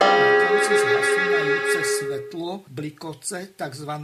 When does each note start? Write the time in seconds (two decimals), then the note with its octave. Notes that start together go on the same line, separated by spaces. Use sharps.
0.01 G3 C4 C#4 F4 G#4